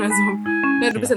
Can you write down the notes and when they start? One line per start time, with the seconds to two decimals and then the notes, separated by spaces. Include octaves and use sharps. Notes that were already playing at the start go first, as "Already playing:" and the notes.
Already playing: D#4
0.10 G#3 B5
0.28 G#3
0.46 E4 G#5
0.64 C#4